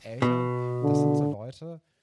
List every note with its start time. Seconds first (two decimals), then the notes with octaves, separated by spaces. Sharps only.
0.22 B2
0.83 D3